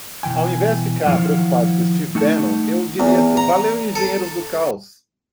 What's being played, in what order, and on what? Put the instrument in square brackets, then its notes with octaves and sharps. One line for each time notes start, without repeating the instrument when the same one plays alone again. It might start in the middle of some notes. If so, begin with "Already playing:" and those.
[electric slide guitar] B2 E3 G5 G#5
D#3 F3 E4 F5 F#5
A3 D#4 F#5 G#5 A5
[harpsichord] E2
A#5
A4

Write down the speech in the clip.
Ao invés de ficar preocupado com Steve Bannon, eu diria assim: valeu, engenheiros do caos.